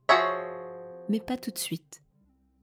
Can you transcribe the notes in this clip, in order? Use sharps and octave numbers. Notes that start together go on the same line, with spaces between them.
F3 F#4 G#4 C#5 E5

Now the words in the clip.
Mais pas tout de suite,